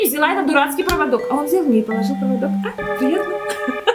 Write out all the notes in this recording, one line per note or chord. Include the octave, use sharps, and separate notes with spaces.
C#4
G4
B4
G3
G#4 D5